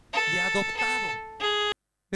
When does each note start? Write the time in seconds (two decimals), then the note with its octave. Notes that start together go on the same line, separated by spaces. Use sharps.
0.14 A4
0.77 A4
1.40 G#4